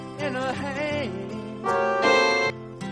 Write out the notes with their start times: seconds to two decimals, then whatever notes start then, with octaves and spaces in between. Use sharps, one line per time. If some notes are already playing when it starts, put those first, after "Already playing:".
1.64 F#4 G4 A#4 C#5
2.02 A#3 C4 A4 C5 A5 B5